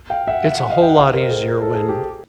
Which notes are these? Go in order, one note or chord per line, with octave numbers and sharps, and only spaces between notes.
F5 G5
E5 F#5
E5 F#5
D#5 F5
G5
F#5
D#5 F5
A#4 C5
G#4 A#4
A#4
A4
G#4
G4 A4